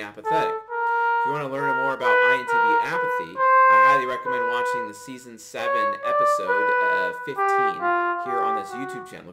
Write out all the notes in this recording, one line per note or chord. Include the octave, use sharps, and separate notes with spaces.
A4
A#4
A#4
B4
A#4
B4
C5
B4
C#5
D5
B4
G4
F4
G4
F#4